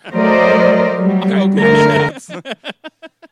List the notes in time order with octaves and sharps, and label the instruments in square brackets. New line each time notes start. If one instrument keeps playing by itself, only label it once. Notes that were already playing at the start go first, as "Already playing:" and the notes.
[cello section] F#3 A3 A#4 C5 D5 D#5
F#3 G3
D3 A3 A#4